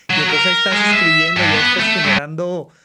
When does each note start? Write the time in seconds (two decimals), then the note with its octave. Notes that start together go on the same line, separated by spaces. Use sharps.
0.10 F#3
0.29 A#4
0.71 G#3
0.92 E5
1.37 G2
1.55 B3
1.80 A3
2.03 G2